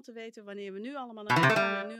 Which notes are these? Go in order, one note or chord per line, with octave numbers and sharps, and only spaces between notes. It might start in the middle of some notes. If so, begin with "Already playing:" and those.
B2
E3
C3
A3
G3